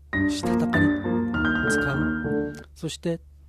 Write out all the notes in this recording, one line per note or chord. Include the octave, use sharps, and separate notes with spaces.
G2 A#6
F3 A#3
G2 A6
F3 A#3
D#2 F6
G6
F6
D3 A3 G6
F6
D#2 G6
F6
D3 A3